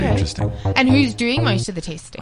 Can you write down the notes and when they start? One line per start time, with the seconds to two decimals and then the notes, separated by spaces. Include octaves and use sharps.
0.10 G#2
0.16 G2
0.40 G#2
0.65 G2
0.89 G#2
1.37 A#2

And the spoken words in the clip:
very interesting. And who's doing most of the testing?